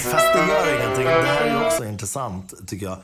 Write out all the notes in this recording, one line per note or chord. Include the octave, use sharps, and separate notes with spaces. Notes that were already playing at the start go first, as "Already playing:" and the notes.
B2
E5
D#3
A#4
D4
C3
E3
D4
A#3
E4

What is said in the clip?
Fast det gör ingenting. Det här är ju också intressant tycker jag.